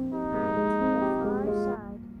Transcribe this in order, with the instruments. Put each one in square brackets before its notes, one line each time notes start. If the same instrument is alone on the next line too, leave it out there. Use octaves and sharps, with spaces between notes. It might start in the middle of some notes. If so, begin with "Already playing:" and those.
Already playing: [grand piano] C4
[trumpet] D#4 [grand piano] G4
[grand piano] G#3
G#3
C4
G4
G#3
[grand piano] G#3 [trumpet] F4